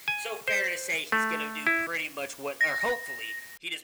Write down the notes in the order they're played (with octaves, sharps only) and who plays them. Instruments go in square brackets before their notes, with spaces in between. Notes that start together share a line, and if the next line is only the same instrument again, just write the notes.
[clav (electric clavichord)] G#5
C5
A3
E4
[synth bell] A#6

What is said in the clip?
So fair to say he's going to do pretty much what, or hopefully, he does